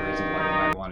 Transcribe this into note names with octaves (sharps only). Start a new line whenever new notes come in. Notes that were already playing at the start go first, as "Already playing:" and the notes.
Already playing: G2 D#3
D#4